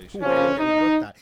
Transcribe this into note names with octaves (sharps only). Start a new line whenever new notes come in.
C#3 F3 A#3 C#4
D#4